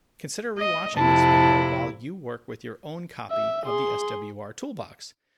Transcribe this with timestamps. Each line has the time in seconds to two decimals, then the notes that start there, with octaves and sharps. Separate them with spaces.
0.58 D#5
0.97 F2 C3 E4 A5
3.31 E5
3.66 G#4 C6